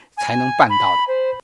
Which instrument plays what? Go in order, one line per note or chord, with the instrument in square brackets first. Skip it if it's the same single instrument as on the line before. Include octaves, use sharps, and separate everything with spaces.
[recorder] G#5
B5
C5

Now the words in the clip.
才能办到的。